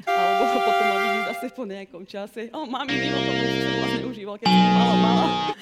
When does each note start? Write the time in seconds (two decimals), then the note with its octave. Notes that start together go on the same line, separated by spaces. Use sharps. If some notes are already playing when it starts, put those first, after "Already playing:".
0.08 G4 F5
2.89 C2 A#3
4.46 B1 D#3 F#3 G#5